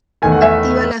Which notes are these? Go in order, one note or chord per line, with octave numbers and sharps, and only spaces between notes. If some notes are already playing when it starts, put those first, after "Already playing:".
E2 D#3 A3 G#5
F#5
E5 G#5